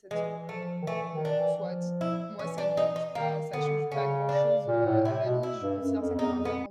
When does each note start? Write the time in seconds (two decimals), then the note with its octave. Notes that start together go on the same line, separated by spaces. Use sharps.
0.11 E3 G#3
0.49 F3 A3
0.82 D#3
0.87 E3 A3
1.13 D#3
1.25 D4
1.38 E3
1.63 F3
2.01 E4
2.39 E3 C#4
2.58 D4
2.77 D#4
2.96 D#4
3.15 D#3 A#3
3.53 D3 B3
3.91 C#3 C#4
4.29 D4
4.68 A#2
4.86 A2
5.05 C3 E4
5.24 B2
5.43 E4
5.62 G2
5.81 F#2
6.01 F2
6.15 F2
6.19 E2 D#4
6.38 F2
6.45 B3